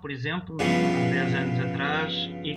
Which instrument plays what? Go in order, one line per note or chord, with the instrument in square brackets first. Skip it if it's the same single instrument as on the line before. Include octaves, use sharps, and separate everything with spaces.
[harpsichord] G2 C#3 E3 F3 B3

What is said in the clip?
por exemplo, no, há 10 anos atrás, e